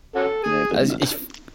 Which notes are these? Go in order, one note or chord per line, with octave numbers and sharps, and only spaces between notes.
C#4 F#4 A4
G#4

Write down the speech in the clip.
Nee, also ich,